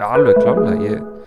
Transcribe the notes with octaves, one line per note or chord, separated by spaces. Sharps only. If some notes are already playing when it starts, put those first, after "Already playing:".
B4
B4
A3
A3
G#4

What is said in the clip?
alveg klálega ég,